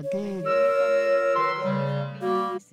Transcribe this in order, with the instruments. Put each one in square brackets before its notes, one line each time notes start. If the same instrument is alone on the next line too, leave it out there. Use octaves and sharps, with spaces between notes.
[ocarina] C#5
[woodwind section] F4 A#4 E6
D#3 B4 C6
C#3 G3
[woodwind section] G3 A#3 [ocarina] F#4